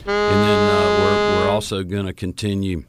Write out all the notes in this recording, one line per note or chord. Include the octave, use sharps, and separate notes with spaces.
G#3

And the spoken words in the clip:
And then uh, we're we're also going to continue